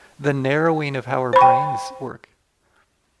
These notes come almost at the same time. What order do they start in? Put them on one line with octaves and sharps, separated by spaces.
C5 B5 C#6 G5